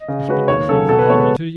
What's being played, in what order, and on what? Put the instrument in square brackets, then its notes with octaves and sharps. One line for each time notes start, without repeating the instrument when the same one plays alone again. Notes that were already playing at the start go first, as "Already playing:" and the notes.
Already playing: [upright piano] D#5
[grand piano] C#3
G#3 C#4 F#4 B4
[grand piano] D#2 [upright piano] C#5
[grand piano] C#3 F#3 [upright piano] A4
[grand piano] B2 [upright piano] A4
[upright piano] B4
[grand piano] G#3 B3 [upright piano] C#5
[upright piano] B4